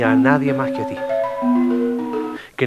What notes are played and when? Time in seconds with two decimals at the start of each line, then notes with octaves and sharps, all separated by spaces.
0.03 C4
0.17 C4
0.48 C#5
0.75 A5
0.97 C#5
1.09 E5
1.24 B5
1.42 B3
1.55 F4
1.70 A#4
1.99 D#4
2.13 A4